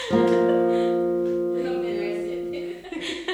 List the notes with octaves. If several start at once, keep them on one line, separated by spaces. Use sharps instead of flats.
F3 A#3